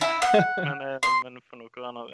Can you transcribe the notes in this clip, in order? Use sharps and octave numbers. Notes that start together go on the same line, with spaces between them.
E4
F#5
C6